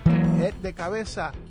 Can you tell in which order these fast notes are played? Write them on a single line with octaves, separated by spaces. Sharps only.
E3 A#3 F#3